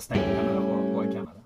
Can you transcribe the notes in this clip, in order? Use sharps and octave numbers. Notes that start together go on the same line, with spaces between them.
A2 G3 A3 C#4